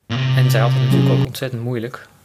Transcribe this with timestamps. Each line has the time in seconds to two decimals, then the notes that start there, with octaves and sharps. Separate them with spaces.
0.10 A#2
0.15 C3
0.91 F#3 C#4 G#4